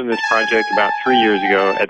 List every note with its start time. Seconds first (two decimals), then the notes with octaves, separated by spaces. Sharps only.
0.12 A5
0.23 G#5
0.47 G#5
0.73 A5
0.89 G#5
1.06 G5
1.22 G#5
1.34 G5
1.46 F#5
1.58 A5